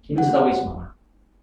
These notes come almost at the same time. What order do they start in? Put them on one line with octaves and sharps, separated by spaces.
F#5 G#4 F#4